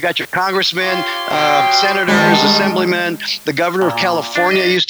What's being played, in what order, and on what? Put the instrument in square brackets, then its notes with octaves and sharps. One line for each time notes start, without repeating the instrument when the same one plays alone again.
[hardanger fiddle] F4 [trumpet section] G4 C#5 C6
[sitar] B2 [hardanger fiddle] G5
[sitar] D#3 G3 B3 [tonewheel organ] G#3 [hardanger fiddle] A5
[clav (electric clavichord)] A#2
D4
D#5